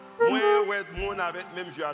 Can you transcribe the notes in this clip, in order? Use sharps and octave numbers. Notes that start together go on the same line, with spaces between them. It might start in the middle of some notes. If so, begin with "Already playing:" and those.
A#4
C4
G#4